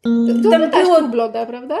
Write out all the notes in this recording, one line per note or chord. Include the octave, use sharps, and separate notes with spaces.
A#3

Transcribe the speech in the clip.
To tam było- True Blooda, prawda?